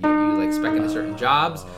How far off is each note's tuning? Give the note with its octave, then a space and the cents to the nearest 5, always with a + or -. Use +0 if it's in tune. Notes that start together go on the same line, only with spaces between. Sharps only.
D#4 -45
D#4 +5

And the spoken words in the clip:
You you like spec into certain jobs.